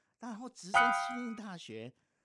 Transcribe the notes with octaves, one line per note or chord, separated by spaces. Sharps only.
F5 G5 B5 D#6 F#6 C#7